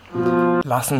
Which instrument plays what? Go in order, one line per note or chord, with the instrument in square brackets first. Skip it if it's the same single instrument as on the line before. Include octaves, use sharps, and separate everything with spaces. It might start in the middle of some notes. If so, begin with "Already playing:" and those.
[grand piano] B2 [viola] F3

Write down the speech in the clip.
Lassen